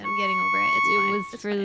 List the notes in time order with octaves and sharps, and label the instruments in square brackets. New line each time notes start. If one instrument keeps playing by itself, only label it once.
[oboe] C#6